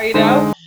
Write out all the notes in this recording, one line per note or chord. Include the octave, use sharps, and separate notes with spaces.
D3 G#3 D#4 C5
C5